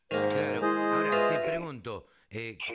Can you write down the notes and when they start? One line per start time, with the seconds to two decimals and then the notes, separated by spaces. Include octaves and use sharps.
0.11 G#2 D#3 A#3 C5
0.62 G#3 E4 G#4 C5 D#5
1.12 B3 F4 F#4 E5